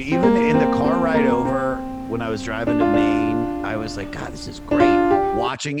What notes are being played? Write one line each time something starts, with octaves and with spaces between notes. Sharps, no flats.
C4
A#3
C4
C4
A#3
A#3
C4
D4
F4
D4
D4
F4
G4